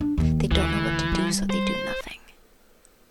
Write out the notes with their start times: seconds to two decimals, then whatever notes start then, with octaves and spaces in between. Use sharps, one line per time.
0.01 D4
0.18 D#2 D#3
0.51 D2 E3
1.12 G3
1.50 C5